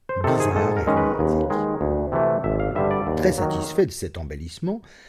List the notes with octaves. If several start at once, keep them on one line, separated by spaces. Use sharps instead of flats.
C5
C3 D#3 A4
G#4
G#2 A4
A#4
D#3 G#3 C#4
B4
D#2
D#3 G#3
D2
C3 E3 A3
G#1 E5
F5
G2 D3 G3 E5
D5
D#2
D#3 F#3